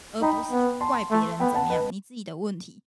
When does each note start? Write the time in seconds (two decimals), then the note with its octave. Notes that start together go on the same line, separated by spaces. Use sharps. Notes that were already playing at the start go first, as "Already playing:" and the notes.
0.21 D#4 G5 B5
0.51 B3
0.81 A5 C6
1.11 A3
1.40 B3 G5 B5
1.54 F#5 A5
1.70 B4 D#5